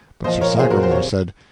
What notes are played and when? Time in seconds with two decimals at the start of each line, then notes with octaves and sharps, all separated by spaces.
0.24 A#2 F3 C5 D#5
0.41 A#4 C#5
0.59 F#3 G#4 C5
0.63 A#2
0.70 F#4 A#4
0.83 C5
0.91 C3 C#5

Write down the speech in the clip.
but Sir Sagramor said,